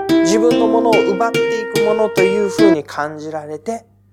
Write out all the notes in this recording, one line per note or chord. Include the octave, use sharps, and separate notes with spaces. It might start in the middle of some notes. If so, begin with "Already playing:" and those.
Already playing: G4
E4
C4
A#4
A#4
A#4
A#4
E4